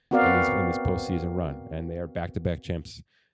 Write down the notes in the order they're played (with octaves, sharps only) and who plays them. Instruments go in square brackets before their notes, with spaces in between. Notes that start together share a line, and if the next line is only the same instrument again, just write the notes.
[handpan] B3 C4 F#4 A#4 D5 F5